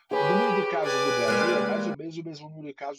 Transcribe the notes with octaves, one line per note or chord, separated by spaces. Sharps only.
G4 G#4 B4 C#5 G#5 B5
B4 D5 G5 G#5 F#6
G3 G#3 A#3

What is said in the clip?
o número de casos no Brasil é mais ou menos o mesmo número de casos